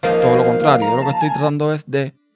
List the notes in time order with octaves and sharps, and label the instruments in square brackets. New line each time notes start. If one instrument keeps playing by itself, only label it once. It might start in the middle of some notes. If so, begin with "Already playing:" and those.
[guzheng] F3 A#3 D#4 [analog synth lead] F5
[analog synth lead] A#5
A5
A5
G#5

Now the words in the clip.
Todo lo contrario, yo lo que estoy tratando es de,